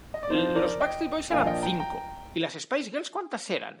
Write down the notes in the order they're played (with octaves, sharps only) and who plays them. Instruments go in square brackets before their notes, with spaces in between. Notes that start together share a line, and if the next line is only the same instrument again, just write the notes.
[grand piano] D#5
D5
F3 C4 D#4 C5
A#4 D5
D#5 G5
A#2 F3 A#3 D4 F5 G#5
D#5 G5
G5 A#5
G5 A#5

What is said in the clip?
los Backstreet Boys eran cinco. ¿Y las Spice Girls cuántas eran?